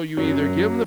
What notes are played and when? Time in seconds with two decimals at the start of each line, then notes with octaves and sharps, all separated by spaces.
0.17 F#2 F#3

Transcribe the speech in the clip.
you either give him the